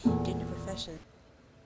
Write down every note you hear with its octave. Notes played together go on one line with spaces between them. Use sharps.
E2 A#2 A4